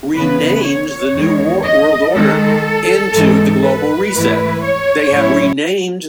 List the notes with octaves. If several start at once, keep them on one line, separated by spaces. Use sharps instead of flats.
C#3 E3 B3 B4
C#5
E2 D#3 G#3
D#5
D#3 G#3 D#4 A4
G#2 E3 G#3 D#4
B4
G#2 E3 A3 E4
C#5
A2 F#3 C#4 E4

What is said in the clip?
renamed the new world order into the global reset. They have renamed